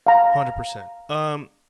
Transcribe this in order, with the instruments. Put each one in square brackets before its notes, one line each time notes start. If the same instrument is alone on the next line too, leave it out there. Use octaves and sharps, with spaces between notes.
[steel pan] F5 A#5